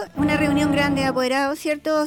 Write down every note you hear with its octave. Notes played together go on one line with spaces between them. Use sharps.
A1 E2 G2 C#4 D#4